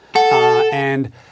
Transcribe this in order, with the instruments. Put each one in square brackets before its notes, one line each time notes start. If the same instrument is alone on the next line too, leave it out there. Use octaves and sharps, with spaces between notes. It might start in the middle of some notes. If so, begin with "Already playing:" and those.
[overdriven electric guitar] A4 [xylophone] F#5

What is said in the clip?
Uh, and,